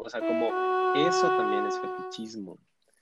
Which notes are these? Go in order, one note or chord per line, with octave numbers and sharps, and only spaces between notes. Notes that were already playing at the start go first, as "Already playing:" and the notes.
E4
F#4